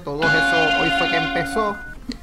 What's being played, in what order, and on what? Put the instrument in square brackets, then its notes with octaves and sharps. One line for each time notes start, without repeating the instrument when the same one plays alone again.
[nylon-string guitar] C#4 G#4 G#5 [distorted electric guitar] F4 [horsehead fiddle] F5 F#5 [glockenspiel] F#6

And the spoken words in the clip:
Todo eso hoy fue que empezó.